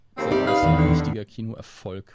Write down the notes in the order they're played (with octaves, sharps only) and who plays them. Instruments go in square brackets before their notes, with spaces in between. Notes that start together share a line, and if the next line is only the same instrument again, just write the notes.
[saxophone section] D#2 C#3 C4
[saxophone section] C3 G3 [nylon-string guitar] D#4 D5
[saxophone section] B4 D#5 F5
[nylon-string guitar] E2 D#3
[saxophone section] D3